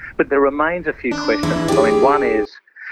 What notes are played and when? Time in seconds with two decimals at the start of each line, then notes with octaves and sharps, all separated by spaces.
1.11 D4
1.43 E2 E4
1.68 G4 G#4 D5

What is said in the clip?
But there remains a few questions. I mean, one is